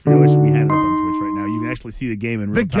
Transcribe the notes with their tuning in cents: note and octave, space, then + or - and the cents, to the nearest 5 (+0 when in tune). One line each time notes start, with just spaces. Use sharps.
D3 +0 D#4 +0 F#4 +0
D#4 +0 C6 +0